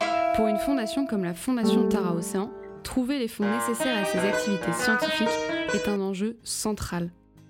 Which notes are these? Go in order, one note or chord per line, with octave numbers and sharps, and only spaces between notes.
E4 E5 F5
G3 A3
A#2
D#4
G4
B2
B4
A#2
B3
D#4
A#4
E4
B4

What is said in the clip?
Pour une fondation comme la Fondation Tara Océan, trouver les fonds nécessaires à ses activités scientifiques est un enjeu central.